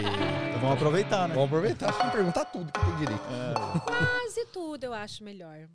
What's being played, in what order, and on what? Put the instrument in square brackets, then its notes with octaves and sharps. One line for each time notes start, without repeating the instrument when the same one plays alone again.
[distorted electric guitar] B1 [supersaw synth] C#3 [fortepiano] D4 E4
[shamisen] G#3
F#5
G#3
D4
A5
D3